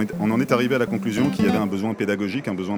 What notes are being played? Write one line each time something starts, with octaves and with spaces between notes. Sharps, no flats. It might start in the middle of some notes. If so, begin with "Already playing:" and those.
F3
G3
A3
G3
A3 D4
G3 C4
G3 A3
B3
F3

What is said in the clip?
on, en est arrivé à la conclusion qu'il y avait un besoin pédagogique, un besoin